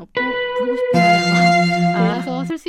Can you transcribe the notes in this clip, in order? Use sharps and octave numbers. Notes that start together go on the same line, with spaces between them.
B4
F3 F5